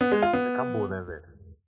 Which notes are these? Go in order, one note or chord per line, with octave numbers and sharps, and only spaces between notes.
B3
G#3
F4
B3